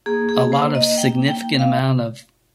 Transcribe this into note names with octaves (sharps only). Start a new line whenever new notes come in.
A#3 G#4
D#4
G#4
C5
D#5
G5
G5
F5